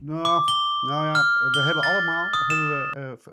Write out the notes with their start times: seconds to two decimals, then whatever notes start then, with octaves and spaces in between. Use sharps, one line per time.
0.25 D6
0.48 G7
1.15 F6
1.54 G7
1.83 A6
2.33 D#6
2.50 E7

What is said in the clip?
Nou, nou ja, we hebben allemaal, hebben we, eh,